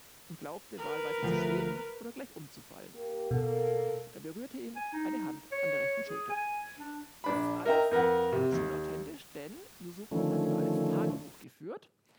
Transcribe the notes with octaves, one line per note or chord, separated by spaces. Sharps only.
A#4 B4
D2 F3 A3
A#3 G4
B2 A#3 A4
G#5
D#4
C#5
G#4
G#5
D4
A#1 D4 B5
A#4 D#5 E5 G5 A#5
F2 A#4 B4 F#5
C3
D#2
D3 D#3 F3 A3 C#4